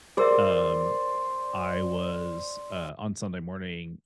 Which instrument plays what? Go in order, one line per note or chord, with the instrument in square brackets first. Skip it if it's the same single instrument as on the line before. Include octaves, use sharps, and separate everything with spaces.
[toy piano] G#4 A#4 E5 [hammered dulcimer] C5 D5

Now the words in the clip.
um I was uh, on Sunday morning.